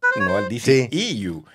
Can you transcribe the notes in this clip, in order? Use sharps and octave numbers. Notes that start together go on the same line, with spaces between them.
B4
C5
C#5
C5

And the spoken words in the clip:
no al DCEU.